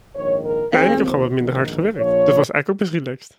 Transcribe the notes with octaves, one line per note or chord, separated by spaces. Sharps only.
A#1 G#2 D#3 C#5
A#4
D#2 C#3 F3 G#4
C5
A#1 G#2 D#3
A#1 A#2 F3 C#5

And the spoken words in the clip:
Ja, en ik heb Ehm, gewoon wat minder hard gewerkt. Dat was eigenlijk ook best relaxed.